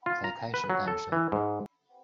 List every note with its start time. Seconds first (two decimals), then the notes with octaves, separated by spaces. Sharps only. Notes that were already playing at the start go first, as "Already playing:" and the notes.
0.06 F4
0.24 A#5
0.54 B4
0.70 F#3
0.88 A4
1.12 E3
1.32 G#2